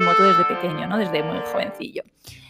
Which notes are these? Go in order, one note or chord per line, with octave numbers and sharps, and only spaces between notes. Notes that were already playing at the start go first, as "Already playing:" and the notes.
Already playing: A3 A4
D3
D3
F3
D3
D3
A#3
D3
G3